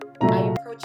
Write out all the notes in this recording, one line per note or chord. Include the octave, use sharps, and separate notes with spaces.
C2 A#2 F#3 A3 A#5